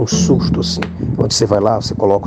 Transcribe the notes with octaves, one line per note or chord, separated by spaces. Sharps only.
E2 F3 F#3 A3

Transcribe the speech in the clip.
um susto assim, onde você vai lá, você coloca